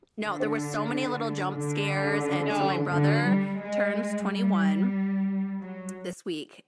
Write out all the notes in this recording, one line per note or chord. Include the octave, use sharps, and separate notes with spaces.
D3
D3
D3
G3
G#3
G3
F#3